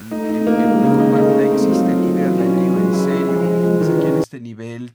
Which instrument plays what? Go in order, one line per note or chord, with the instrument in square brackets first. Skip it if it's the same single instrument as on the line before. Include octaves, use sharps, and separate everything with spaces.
[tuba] A3 [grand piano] D#4
[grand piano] D#4
A#3
[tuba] G#3 [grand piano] A#3
[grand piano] C#3
D#4
A3
A3
C4
[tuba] F#3 [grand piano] F4
[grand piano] F4
F4
E3
C#4
C#4
G#3
E4
E4
[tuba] F3 [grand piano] G#3
[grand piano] G#3
G#3
[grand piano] D#3 [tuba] E3
[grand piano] C#4